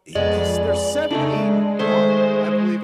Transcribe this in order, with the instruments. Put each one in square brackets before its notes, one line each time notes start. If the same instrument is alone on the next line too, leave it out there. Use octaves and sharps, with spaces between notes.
[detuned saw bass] F2 [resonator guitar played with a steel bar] G#3 B3 [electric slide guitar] D5
[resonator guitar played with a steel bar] C#3 A3 D4 [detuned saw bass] D#4
[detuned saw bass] G#3
[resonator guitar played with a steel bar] D#3 A3 G#4 [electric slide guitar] C5